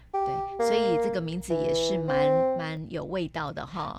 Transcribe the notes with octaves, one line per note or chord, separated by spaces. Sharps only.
G4
A#3
E3
C4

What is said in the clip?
对，所以这个名字也是蛮蛮有味道的哈。